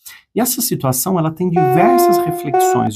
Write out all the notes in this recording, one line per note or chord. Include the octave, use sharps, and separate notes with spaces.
F#4
F4
F#4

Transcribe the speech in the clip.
E essa situação, ela tem diversas reflexões.